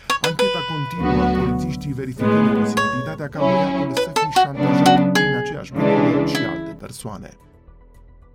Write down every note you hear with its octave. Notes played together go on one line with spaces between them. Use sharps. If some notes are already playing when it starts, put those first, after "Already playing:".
C#5
B4
B4
D2 D3 F#3 B3 F#4
A2 G#3 B3
C#5
F#3 C#4 E4
B4
A4
F#4
C#3 F#3 B3 D4
F#4
G#4
C#3 E3 G#3 D4
E4